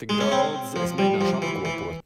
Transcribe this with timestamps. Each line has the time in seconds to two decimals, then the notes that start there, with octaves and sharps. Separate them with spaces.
0.09 G#3
0.21 C#4
0.32 C4
0.76 F3
0.98 G3
1.21 F3
1.42 E3
1.65 E3